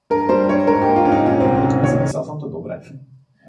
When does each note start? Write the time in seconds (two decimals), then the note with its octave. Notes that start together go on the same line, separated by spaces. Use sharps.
0.10 G2 A#4
0.29 G3 C5
0.49 G2 C#5
0.67 G#2 A#4
0.82 G4
0.88 A#3
0.96 F4
1.05 G#2 C#4
1.12 D#4
1.26 A#2 C#4
1.40 C2 C4
1.55 C#4
1.64 C2
1.83 D#3 C#5